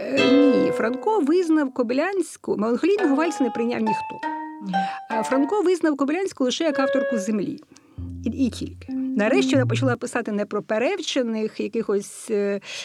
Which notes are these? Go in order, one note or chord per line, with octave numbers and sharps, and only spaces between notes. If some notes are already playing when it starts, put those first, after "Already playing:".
B3 C5 E5 A5
B3
G#4
A5
D#4
G5
D3
A#3
C#5
F2
C4
C4
A#2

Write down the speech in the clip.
Е, ні, Франко визнав Кобилянську, меланхолійного вальсу не прийняв ніхто. Франко визнав Кобилянську лише як авторку землі. І, і тільки. Нарешті вона почала писати не про перевчених якихось е,